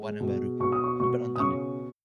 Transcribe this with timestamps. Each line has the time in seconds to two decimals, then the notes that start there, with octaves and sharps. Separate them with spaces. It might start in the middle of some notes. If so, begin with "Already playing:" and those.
Already playing: G#3
0.20 B2
0.60 B2 C#6
0.72 D#6
0.84 C#6
1.00 B2 C#6
1.36 D#6
1.39 C#3 C#6